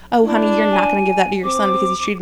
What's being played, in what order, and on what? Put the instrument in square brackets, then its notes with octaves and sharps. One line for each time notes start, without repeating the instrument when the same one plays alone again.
[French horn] D4 [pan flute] E4
[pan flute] G#5
[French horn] C4 [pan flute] D6